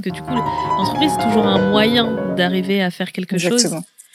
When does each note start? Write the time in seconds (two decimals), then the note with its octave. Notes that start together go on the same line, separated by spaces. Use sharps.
0.10 D#2
0.28 D#2
0.36 B5
0.46 D#2 A#5
0.58 B5
0.64 D#2
0.70 B5
0.82 A#1 A#5
0.95 G#5
1.01 F#3
1.07 G#5
1.19 G#2 F5
1.31 A#4
1.37 A#1
1.44 B4
1.55 D#2 B4
1.74 C#3
1.92 D#2 A#4
2.04 B4
2.11 F#3
2.17 C#5
2.29 C#3 D#5
2.48 C#3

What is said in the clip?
Que du coup l'entreprise est toujours un moyen d'arriver à faire quelque chose